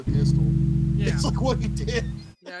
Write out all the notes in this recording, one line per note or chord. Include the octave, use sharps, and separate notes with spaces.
B1 G#2 C#3 E3